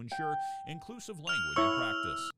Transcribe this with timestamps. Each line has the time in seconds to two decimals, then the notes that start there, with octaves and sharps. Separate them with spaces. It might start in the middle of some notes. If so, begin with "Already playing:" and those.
0.12 G5
1.27 F6 F7
1.56 E4 C#5 C#6 E6